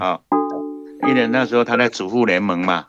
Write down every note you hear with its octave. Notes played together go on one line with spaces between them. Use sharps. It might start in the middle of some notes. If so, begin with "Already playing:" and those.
D4 F#4 A4
D4 A4
B4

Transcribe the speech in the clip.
啊，因为那时候他在主妇联盟嘛。